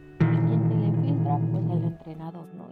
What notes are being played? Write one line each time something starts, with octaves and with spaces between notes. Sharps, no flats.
A#2 D#3 E3